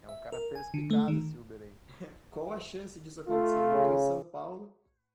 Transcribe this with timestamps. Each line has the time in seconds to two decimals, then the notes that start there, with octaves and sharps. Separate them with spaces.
0.09 E5
0.32 A#4
0.55 G#5
0.74 D3
0.91 A3
1.08 D#3
3.28 A3 F4
3.72 C#3